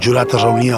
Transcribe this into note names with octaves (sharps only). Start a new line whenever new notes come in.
G4
F5